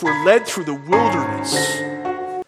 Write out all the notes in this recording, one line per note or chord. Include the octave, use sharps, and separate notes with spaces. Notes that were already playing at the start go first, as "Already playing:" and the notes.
A#5 B5 G#6 B6
G#1 C#4 G#5 A#5 C#6 C7
D3 C5 A#6
F#4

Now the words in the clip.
were led through the wilderness,